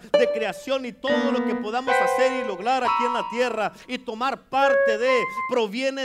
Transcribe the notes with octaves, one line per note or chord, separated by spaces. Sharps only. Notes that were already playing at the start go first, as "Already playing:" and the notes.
D5
A#3 B3 A#6
B4 C5 F#5 G5 G6 B6
A#5 B5 C#6 E6 D#7
C#5
C6
C6